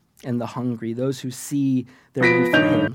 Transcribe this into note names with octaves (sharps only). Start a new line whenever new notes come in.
F3 B3 A#6 B6 D7
G2 D#3 C#5 D#5 G6 F7